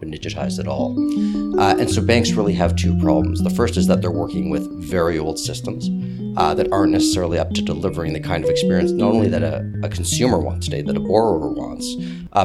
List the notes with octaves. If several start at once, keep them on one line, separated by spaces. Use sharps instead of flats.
G#2
F#3
G#2
B3
D4
G#3
D4
F#4
D#4
F#2
A#3
F3
F3
F2
F3
D#4
F2
F#3
F2
F#3
G#2
D4
F#3
D4
D4
B3
F4
D4
B2
B3
F#3
B2
G#3
F#4
F#4
D#4
D#4
F2
F2
G#3
D3
D3
D3
D3
B4
F#3
F4
A#3
G#2
G#2
G#2
G#2
F2
D#3
F2
F2
D3
G#3
A#4
D#4
D4
B3
B3
F3